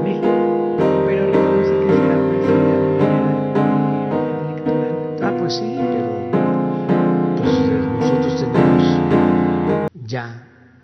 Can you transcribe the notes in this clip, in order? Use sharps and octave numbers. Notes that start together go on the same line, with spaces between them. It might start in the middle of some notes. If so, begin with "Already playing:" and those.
Already playing: D#3 G#3 B3 F4
D#3 G#3 B3 F4
F2 D#3 G3 C4 D#4
F2 D#3 G3 C4 D#4
G2 D#3 G3 C4
G2 D#3 G3 C4
D3 G#3 C4
D3 G#3 C4
D#3 B3 D#4
D#3 B3 D#4
B2 B3 F4
B2 B3 F4
D3 F3 G#3 C4
D3 F3 G#3 C4
F2 D#3 B3
F2 D#3 B3
F2 D3 F3 G#3
F2 D3 F3 G#3
D#3 G#3